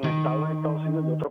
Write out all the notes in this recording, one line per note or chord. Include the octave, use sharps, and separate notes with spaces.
D#3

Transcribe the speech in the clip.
en Estados, en Estados Unidos y otros